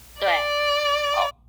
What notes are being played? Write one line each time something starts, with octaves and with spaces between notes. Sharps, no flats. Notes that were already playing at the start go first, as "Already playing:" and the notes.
D5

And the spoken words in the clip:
对。好，